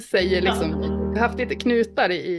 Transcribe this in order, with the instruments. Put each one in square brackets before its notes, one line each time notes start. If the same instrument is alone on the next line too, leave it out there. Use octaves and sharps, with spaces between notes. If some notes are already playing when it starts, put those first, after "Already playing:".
[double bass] D#2 G3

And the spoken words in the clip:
säger liksom. Haft lite knutar i,